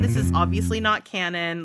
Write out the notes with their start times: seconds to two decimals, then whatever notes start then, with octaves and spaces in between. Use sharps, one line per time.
0.01 G2
0.08 A#2
0.15 C3
0.23 F2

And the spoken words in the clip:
This is obviously not canon.